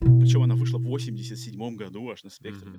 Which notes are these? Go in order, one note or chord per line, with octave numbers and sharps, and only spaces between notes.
B2 E4